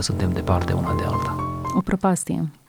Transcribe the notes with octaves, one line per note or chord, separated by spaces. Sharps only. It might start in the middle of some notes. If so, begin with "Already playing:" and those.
F1
F2
F1 C6
C6
F1
C#6
C6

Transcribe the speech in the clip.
suntem departe una de alta. O prăpastie.